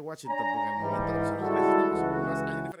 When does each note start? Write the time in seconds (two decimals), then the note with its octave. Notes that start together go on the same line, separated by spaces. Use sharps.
0.27 D4 C#5 G#5 A#5
0.80 G#2 E3 G3
1.41 G3 G#3 E4 F#4 A4
1.93 C#2 E3 F#4